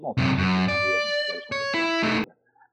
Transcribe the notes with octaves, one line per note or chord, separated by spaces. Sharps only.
F#2 C3
F#2
D5
C#5
E4
A3 D#4